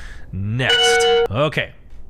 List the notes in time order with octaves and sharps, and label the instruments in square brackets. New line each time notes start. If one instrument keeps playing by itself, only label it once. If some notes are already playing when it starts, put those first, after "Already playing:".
[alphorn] A#4 [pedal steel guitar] F#5